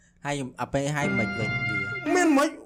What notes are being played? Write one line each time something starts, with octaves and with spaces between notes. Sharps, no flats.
E2 B2 G3 F5
A#1 C3
D4 D#4